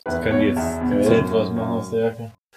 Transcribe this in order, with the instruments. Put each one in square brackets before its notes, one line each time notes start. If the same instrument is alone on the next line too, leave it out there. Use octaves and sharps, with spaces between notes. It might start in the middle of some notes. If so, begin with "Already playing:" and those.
[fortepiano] E2 B4
B2 C#5
E2 E5
B2
F#2
F#2
F#2